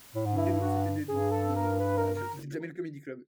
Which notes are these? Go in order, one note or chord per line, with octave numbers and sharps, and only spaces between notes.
A2
G#2
G2 E4
F#4
G2 G#4
A4
A#4
B4
A#4
A#4